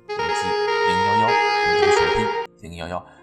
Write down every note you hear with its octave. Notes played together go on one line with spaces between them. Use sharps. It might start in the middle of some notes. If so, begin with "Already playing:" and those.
G#4
A#4
G#4
A#4
G#4
G4
G#4
A#4
A#4